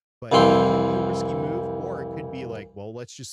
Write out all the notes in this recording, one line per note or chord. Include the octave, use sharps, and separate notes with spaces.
C2 F2 E3 G5 C6